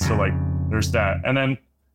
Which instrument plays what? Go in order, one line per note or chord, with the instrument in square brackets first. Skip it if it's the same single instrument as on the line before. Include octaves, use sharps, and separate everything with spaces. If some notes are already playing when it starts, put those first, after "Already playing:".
[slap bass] F2 C#3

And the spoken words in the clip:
So like there's that. And then